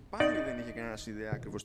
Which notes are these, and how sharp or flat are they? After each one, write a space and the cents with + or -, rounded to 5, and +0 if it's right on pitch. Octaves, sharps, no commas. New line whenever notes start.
D#4 +0 D5 +0